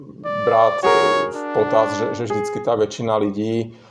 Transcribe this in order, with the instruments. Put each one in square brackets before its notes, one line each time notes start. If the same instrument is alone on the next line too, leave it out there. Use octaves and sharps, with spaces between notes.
[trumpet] D5
[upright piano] F#4 G#4 A#4 [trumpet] C#5
[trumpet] D4
[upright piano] G#4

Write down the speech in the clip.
brát eh, v potaz, že, že vždycky ta většina lidí